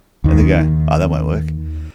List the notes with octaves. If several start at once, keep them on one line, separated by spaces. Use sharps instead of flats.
D#2 D#3